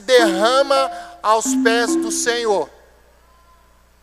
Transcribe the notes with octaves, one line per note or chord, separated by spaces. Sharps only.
E4
F5
C4
E4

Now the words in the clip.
derrama aos pés do Senhor